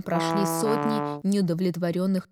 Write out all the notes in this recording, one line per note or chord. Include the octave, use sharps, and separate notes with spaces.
E3
D3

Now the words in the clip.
прошли сотни неудовлетворенных